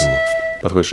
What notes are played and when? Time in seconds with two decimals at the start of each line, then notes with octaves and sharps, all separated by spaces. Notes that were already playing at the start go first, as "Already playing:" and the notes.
Already playing: E5